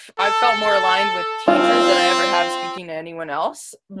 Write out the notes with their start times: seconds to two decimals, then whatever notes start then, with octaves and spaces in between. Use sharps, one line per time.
0.19 A4
1.48 C4 F4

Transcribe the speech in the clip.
I've felt more aligned with teachers than I ever have speaking to anyone else mm-hmm.